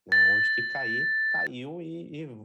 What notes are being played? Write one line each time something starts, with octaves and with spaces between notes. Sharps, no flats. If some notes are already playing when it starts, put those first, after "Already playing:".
A6